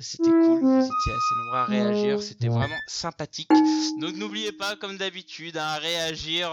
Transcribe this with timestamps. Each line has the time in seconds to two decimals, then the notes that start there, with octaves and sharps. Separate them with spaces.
0.19 E4
0.61 C4
0.90 D#6
1.68 G#3
2.40 A#2
2.62 A6
3.50 D#4 G5